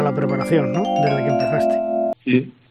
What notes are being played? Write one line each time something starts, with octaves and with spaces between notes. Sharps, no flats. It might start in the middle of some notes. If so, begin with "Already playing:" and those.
Already playing: G3 B3 D4 F4 C5
C5
D5
F5
G5
F5
E5
A3 C4 F4 D5
F5
E5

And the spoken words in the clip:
a la preparación, ¿no? Desde que empezaste. Sí,